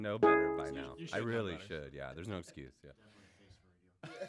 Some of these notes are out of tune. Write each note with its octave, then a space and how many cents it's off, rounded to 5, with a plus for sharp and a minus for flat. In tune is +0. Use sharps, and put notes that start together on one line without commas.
E4 +0 G#4 +0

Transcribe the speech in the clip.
know better by You- now. you I should know really better. should. Yeah, there's no excuse. Yeah,